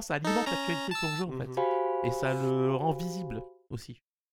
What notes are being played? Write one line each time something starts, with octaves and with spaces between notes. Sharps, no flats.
D#4 A4
C#4 A#5
A5 E6
F#4 G4 C5 F5 G#5 B5